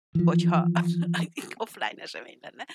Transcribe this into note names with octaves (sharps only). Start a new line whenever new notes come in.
E3 F3